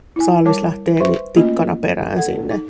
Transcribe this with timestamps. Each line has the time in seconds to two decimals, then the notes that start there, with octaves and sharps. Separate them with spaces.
0.16 E4 G#5
0.45 G3 A#4 C#5 A5 D6
1.00 B4 C5 E5 C6 C#6
1.37 A3 A#3 C#4 F4 F#4 D#5
2.17 A4 F#5
2.51 D#4